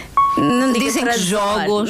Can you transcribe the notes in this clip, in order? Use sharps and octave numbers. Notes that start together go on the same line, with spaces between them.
C#6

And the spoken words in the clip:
não digo Dizem atrasar, que jogos.